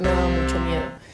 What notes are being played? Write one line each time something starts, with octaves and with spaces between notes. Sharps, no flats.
C2 C3 C4